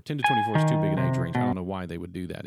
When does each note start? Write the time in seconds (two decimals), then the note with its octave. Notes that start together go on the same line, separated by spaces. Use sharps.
0.24 G#5
0.55 D#3
0.97 C3
1.35 B2